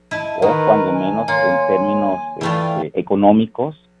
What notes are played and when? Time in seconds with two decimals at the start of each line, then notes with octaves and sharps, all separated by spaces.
0.11 E4 D#5 A5
0.42 D#3 A#4 B4
0.95 G#5
1.28 A#3 C#5 C6
2.41 E3 A3 F4 D5 G5 B5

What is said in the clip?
o cuando menos en términos este, económicos